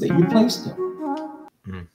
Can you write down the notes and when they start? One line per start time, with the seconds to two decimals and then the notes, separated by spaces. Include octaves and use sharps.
0.10 F3 C#4
0.22 F#3 C#4
0.32 A#3 D#4
0.76 F#4
0.98 D#4
1.06 C#4
1.14 D#4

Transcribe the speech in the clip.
that you placed them. Mhm.